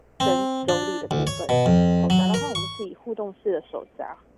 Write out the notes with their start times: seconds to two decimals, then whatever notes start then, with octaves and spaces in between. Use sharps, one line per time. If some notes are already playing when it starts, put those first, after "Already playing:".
0.20 C4
0.69 D4
1.11 D2
1.27 C#5
1.49 B2
1.66 F2
2.10 F#3
2.34 A#4
2.55 C#6